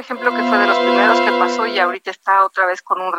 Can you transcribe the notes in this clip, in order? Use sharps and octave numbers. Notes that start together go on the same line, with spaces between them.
B3 F4 B4 C5 E5 F5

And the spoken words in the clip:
ejemplo, que fue de los primeros que pasó y ahorita está otra vez con un